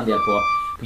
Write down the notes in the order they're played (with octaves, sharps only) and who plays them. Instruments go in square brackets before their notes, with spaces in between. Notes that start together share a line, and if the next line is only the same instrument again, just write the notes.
[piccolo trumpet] D6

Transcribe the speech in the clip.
en del på, på